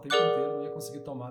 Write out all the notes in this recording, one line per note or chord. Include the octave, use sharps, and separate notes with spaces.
G#4 A#4 D5 F#5 D6 F#6